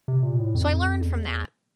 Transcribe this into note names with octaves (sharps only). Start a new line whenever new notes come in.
C3
A#2
A2
F2
E2